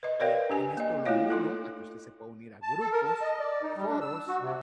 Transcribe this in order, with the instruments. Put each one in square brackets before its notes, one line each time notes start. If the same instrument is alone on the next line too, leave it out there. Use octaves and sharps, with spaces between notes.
[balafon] B4 D#5
A#4 B4 C#5 D5 F5 G5
D4 G4 G#5
A#3 D#5
A3 A#3 E4 F4 C#5 F5
D#4 F4 A4
[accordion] A5
A4
A#4
A5
D#5
D5
D#4
G3
D4
E6
F#4
C3